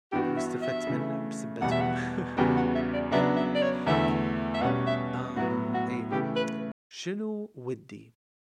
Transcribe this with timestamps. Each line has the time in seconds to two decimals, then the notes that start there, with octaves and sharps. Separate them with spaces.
0.12 G2 E3 B3 F#4 G4
0.37 E5
0.62 E5
0.87 C#3 E3 A3
1.61 E2 B2 G3 F#5
1.71 E5
1.81 F#5
2.37 E2 C#3 G3 B3 F#4 G5
2.56 F#5
2.75 E5
2.93 D5
3.11 C#3 F#3 B3 D4 E5
3.36 E5
3.55 D5
3.62 C#5
3.87 E2 D3 A3 E4 E5
4.54 E5
4.61 B2 G3 C#4 F#5
4.87 E5
5.36 A2 F#3 B3 F#4
5.74 F#4
6.11 C#3 E3 A3 G4
6.36 B4